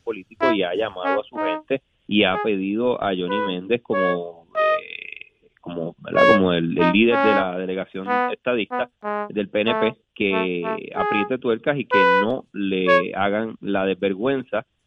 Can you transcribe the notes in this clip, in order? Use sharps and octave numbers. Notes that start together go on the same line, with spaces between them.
E4
C#4
D#4
G#4
B4
C#5
D#5
C#5
D#4
C#4
B3
B3
G#3
A3
A3
A3
G#4
B4
C#5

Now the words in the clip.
político y ha llamado a su gente y ha pedido a Johnny Méndez como eh, como el líder de la delegación estadista del PNP que apriete tuercas y que no le hagan la desvergüenza